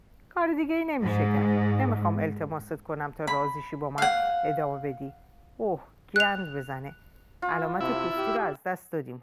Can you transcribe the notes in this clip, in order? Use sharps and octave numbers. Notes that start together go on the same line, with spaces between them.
G#2
B5
F5 F#5
F#6 F7
F4
C3 E4
G4